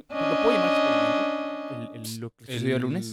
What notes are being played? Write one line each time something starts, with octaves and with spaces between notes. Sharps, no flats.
C#4 D4 D#5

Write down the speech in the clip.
¿lo puedo llamar experimento? El, el- lo que sucedió el lunes.